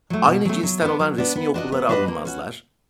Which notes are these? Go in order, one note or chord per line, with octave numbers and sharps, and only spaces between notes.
F#3 A3
B2
F#3 A3
F#3
B3 D4
F#3
B3 D4
B3
D4 F#4 B4 D#5
B3
D4 F#4 B4 D#5
A#3
C#4 F#4